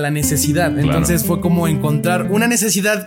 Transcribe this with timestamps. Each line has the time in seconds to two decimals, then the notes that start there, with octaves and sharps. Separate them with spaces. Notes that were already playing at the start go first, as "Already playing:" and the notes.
0.23 F2 C4
0.44 D4
0.53 D3
0.63 D4
0.83 F2 C4
1.03 A3
1.14 F2
1.24 G3
1.43 F2 G3
1.64 G3
1.73 C3
1.84 A3
2.04 C3 A3
2.25 F3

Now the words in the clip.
la necesidad. Claro. Entonces fue como encontrar una necesidad